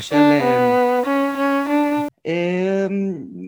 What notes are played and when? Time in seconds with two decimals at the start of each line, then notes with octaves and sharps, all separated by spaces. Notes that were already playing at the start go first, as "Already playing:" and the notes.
0.12 D4
0.43 B3
1.06 C#4
1.37 C#4
1.68 D4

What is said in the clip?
של, אמ, אמ,